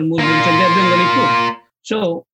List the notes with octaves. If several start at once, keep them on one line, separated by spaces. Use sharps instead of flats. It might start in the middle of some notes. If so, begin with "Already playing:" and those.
A#3 F4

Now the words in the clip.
Muslims, and they are Bengali too. So